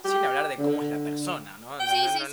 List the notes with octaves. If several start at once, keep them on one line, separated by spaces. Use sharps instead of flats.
G4
D3
G5